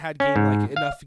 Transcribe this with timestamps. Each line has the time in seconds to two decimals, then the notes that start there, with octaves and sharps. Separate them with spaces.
0.20 C#4
0.36 G#2
0.76 F5